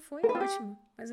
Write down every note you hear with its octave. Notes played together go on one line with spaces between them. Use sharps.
A#4
B4
F4
G4